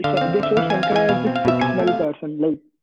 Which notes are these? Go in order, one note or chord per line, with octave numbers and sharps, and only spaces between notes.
D3 F5
C4 F5
D3 E5
E3 F5
C4 G#5
F5
E3 G#5
B2 F5
C4
F5
B2 E5
C3 G#5
A3
F5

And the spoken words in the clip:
they show Shankaraya as this fictional person, like